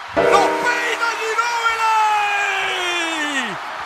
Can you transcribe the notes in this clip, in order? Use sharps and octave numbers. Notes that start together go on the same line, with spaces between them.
D#4 G4 A#4 B4 D5 E5